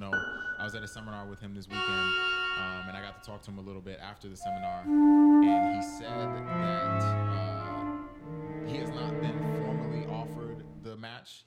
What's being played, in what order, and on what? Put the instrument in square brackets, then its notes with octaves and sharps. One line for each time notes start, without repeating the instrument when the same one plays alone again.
[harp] F#6
[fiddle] F#4 F6
[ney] F5
D4
F5
[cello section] B2 [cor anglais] E4
[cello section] F3 [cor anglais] E5
[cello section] G#2 C#4
[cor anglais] E5
[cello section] D4 [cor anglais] F4
[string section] D3 D#3 A3